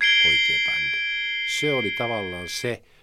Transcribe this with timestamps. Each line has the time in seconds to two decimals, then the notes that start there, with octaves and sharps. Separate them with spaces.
0.01 G#6 C7 D7 G7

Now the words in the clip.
oikea bändi. Se oli tavallaan se